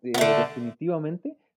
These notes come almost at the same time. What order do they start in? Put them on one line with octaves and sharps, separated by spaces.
B3 A3 D3